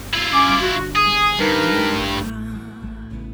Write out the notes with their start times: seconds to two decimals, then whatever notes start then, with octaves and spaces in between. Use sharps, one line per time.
0.14 E4 F4
0.33 C#4 D6
0.62 F#4
0.96 G#4 D#6
1.39 G2 D#4 A#4 B4